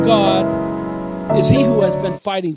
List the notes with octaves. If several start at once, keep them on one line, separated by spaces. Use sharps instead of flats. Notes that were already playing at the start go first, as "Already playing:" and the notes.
Already playing: F#2 C#3 E3 G#3 B3
E5
D3 F#3 A3 E5
C#5
D5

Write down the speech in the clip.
God is he who has been fighting